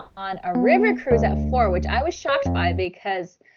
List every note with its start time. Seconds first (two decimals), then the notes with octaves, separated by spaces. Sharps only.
0.55 B3
1.11 D2
2.28 C#5
2.46 F2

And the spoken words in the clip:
on a river cruise at four, which I was shocked by because